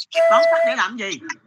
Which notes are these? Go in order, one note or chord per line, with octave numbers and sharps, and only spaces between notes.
E5